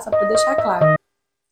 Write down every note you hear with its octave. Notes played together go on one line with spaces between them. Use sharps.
D#5
D#5
E5
D#3 D#5